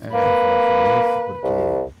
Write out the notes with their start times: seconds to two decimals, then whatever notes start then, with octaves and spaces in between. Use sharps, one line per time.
0.14 A#3 B4
1.43 C2